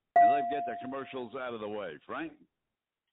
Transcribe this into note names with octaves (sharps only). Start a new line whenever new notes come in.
F5